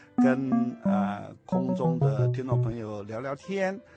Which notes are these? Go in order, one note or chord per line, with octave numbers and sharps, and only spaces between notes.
B3
A#3
G3
F#3
F#3
E3
C#3
B2
B2